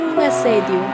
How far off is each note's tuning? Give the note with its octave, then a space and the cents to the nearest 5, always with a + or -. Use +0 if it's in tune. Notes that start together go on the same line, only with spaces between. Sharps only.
F#4 +5 E5 +0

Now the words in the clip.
un asedio